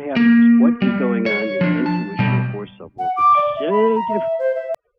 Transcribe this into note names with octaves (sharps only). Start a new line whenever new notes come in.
A#3
G3
C#5
F3 D4
A5
B2 G3
F#5
D6
D5
E5
B5
A#5
E5
C5
E5